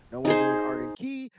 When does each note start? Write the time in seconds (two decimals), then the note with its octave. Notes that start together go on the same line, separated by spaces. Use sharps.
0.25 D#4
0.27 G#4
0.30 C5